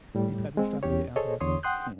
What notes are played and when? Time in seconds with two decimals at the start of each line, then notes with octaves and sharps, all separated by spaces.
0.15 A2 G3
0.57 G#3 C4
0.83 E2 C#4 G4 C#5
1.16 G#4 A4 C5 C#5 D#5
1.41 E2 D3 C#5 C6 D#6
1.63 F#5 G5 C6 D#6 F#6 G6